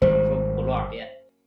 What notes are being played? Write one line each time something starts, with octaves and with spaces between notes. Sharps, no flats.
G#1 G3 C5